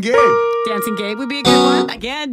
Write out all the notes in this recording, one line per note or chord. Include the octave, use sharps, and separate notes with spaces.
A#4 D6
F#3 B3 C#4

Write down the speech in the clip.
Gabe. Dancing Gabe would be a good one. Again,